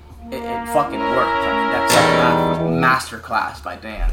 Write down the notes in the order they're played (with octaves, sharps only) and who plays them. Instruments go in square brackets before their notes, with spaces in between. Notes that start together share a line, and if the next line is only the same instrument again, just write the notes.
[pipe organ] A#3
C#4 E4 A#4
[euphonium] E2 [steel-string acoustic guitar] D#3 G3 A4
[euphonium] E2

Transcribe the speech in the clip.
it, it fucking worked. I mean, that second half was masterclass by Dan.